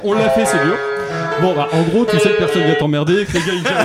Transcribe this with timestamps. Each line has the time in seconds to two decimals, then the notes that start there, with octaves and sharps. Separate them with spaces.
0.12 C3
0.45 C#3
1.10 E3
1.31 A4
2.08 G#3
2.49 D3